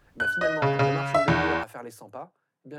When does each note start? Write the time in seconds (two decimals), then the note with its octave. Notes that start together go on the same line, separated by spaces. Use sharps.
0.20 F#6
0.41 D#5
0.62 C#3
0.79 C#3
1.14 E5
1.28 E2